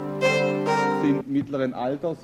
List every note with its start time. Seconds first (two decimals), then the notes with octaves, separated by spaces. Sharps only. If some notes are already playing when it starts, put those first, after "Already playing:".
Already playing: D3 G3 C4
0.22 D3 G3 C4 C5
0.66 D3 G3 C4 A#4